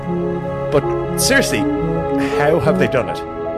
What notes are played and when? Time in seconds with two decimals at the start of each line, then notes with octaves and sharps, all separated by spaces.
0.05 F3
0.43 C#5
0.82 F4
1.07 F3
1.29 D#5
1.57 D4
1.79 E3
2.11 C#4
2.30 A4
2.64 F#3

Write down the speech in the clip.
But seriously, how have they done it?